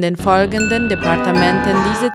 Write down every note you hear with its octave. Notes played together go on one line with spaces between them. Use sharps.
D#1 G#1 F#2
F#6 E7
B3 G4 D#5
D1 D#2 C#3 F3 G#5 G6 A6
A#2 A3 A#3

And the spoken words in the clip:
den folgenden Departementen diese